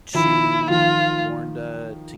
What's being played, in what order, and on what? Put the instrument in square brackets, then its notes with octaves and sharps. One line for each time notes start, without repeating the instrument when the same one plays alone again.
[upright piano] D#3 F3 [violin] E4
[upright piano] D#3 F3 [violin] F4